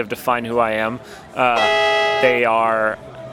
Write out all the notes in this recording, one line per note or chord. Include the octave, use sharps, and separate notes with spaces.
G#4 E5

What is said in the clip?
of define who I am, uh, they are